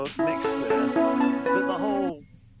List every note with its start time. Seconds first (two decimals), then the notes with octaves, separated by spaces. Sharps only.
0.19 C#4 E4
0.45 A4
0.70 B3 A4
0.96 E4
1.20 C#4 A5
1.46 B4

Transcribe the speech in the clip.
mix there. But the whole